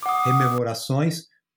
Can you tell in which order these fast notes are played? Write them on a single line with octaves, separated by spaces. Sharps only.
D6 F#5 D#6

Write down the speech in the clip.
rememorações.